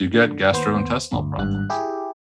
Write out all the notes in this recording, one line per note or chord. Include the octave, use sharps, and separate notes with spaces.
D3
D#2 B3 C5
G1 D2
G#1 G2 F#6
E4 G4 G#4